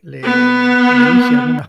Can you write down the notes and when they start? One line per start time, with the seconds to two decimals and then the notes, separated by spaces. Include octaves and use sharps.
0.24 B3